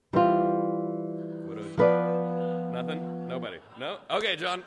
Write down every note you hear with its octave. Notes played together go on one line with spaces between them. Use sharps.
E3 G3 C4 F4
F3 B3 F4 B4 D5